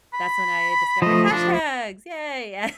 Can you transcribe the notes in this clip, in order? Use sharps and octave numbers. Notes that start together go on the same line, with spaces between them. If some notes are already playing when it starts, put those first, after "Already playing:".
B5
F3 A3 D#5
F3 D4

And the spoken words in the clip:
that's when I discovered hashtags, yay,